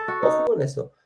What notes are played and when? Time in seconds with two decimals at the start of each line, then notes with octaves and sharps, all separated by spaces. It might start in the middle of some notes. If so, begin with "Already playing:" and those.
Already playing: A4
0.08 F#4
0.23 D#4